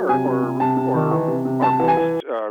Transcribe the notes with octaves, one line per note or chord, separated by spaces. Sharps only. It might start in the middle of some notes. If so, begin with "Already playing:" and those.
Already playing: F#3
C3 G#5
C3
C3
C3 A5
C3
D#3
E3
C3
C3
C3 A5
E3
G#5
E3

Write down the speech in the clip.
or or or are most uh,